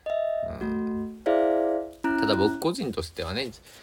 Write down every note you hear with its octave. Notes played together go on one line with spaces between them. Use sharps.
D#5 E5
A3 F#4
E4 G#4 C5 D5 E5 F5
C#4 E4 A#5 F#6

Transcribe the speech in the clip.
うん、ただ僕個人としてはね、